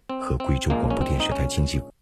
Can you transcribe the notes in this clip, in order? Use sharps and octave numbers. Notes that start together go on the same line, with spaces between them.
C4
C4
A#1 A#2 G#3 A#3
C#4
C4
D#4
C#4